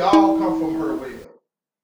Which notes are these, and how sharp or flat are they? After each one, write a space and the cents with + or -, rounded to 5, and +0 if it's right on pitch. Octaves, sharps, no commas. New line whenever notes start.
E4 -40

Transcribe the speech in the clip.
all come from her well.